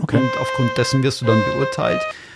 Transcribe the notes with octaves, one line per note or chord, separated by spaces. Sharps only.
C5
C5
D#5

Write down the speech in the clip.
Okay. Und aufgrund dessen wirst du dann beurteilt,